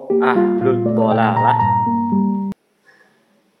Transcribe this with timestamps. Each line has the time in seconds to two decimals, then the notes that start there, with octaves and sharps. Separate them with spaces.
0.10 A#3 G4
0.35 G3 F4
0.61 A#2 F4
0.86 A3 D5
1.12 A#2 G5
1.36 A#2 A#5
1.48 A5
1.59 G2 A#5
1.86 A#3
2.12 G3